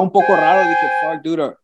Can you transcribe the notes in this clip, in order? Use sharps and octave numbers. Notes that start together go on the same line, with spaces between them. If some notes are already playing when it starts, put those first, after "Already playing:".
C5 G5 G#5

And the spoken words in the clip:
un poco raro, dije, fuck, dude,